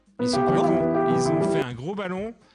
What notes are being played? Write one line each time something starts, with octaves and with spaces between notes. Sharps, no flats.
B3
G4
E3
E4
B3
G4
E3
E4
G3